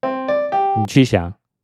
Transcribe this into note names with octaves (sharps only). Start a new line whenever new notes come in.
C4
D5
G4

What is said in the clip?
你去想，